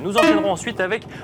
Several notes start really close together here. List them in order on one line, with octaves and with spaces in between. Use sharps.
D#5 E4 D#4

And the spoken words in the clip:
Nous enchaînerons ensuite avec